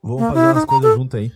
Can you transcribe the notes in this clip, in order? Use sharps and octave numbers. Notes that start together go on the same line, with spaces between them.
A#3
E4
D#4
A#5
A4